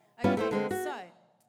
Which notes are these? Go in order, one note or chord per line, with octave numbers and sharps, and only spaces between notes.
G3 B3 C#4 E4 F4
A3 E4 C5
D3 G#3 C4
F#4